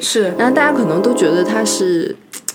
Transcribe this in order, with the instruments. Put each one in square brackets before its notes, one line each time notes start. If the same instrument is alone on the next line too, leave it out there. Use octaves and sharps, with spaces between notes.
[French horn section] D2 D3 G#3 E4 C5